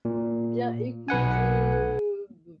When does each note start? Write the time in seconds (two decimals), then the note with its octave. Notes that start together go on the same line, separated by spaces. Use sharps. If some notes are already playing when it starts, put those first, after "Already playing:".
0.05 A#2
1.08 B1 B4 F#5 G#5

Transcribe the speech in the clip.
Eh bien, écoute,